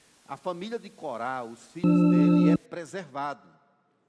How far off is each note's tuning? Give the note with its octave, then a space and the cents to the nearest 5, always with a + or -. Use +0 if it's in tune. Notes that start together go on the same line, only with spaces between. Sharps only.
F3 +0 D4 +0 E6 +0